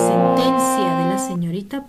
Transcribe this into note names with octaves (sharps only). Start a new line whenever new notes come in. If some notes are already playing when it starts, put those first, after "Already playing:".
Already playing: A#2 F3
C4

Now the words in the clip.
sentencia de la señorita